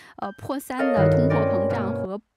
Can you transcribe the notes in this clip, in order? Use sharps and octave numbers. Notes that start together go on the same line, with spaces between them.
G6
A4 A#4 C#5 D#5 F5
G2 D#3 E4 F#4 C7
C4 C#4 A#4 D5
B2 A#3 C#4